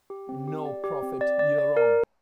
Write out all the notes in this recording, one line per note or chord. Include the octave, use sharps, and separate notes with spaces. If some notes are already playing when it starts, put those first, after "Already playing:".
G4
C4
G4
D5
G4
C4
D5
D5
D5
A#4